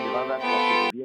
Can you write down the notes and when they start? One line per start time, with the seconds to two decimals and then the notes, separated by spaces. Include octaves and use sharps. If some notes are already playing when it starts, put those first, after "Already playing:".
Already playing: A3 C4 G4
0.42 B3 F4 A4 G5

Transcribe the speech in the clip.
le va a dar categoría